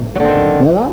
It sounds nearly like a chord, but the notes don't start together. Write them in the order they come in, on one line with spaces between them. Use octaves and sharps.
F#3 D3 C4 D#3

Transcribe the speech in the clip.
Ya lho,